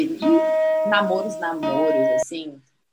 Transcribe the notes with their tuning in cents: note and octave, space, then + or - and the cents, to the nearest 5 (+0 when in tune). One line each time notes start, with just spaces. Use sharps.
D#4 +25
D#4 +25